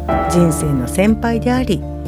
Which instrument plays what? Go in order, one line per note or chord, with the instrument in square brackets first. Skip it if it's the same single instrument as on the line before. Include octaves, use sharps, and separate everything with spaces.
[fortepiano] E2 E3 E5 G5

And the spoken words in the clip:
人生の先輩であり